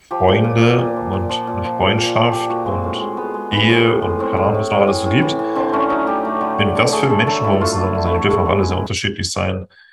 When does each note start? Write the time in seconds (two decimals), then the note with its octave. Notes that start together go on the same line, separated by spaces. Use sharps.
0.11 F3 G4
0.28 A#2
0.44 A#2
0.61 A#2
0.79 A#2
0.97 F3
1.13 A#2
1.29 F3
1.47 A#2
1.64 F3
1.82 A#2
1.98 A#2
2.15 A#2 A4
2.32 A#2 G4
2.50 A#2 F#4
2.66 G#3 C4
2.84 A2
3.00 G#3
3.17 G#3 B3
3.34 G#3
3.52 E3 B3
3.69 A2
3.86 A2
4.02 G#3
4.19 A2 C4
4.37 A2
4.54 A2
4.71 A2
4.87 E3
5.06 A2
5.22 E3
5.39 E3
5.55 D3 C4
5.73 A3 C#4
5.90 F#3 D#4
6.07 A3 G4
6.25 A3
6.41 D3
6.58 D3
6.75 D3
6.92 A3 G#4
7.10 D3 A4
7.27 F#3 A4
7.44 A3 E4
7.61 A3 F4
7.77 D3
7.84 E4
7.95 D3
8.06 E4
8.12 A3
8.29 B2
8.46 G#3
8.63 G#3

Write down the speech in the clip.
Freunde und eine Freundschaft und Ehe und keine Ahnung, was noch alles so gibt. Mit was für Menschen wollen wir zusammen sein? Die dürfen auch alle sehr unterschiedlich sein.